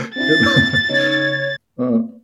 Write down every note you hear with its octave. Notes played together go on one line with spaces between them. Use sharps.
C4 D4 E4 A6
C#3 B3 D#4 C#5